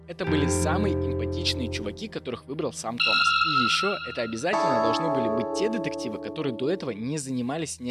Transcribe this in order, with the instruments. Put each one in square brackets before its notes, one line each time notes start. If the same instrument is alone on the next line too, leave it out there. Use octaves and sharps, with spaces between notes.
[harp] F1 G4
[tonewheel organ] E6 F6
[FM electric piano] D4 E4 G#4 A4 C#5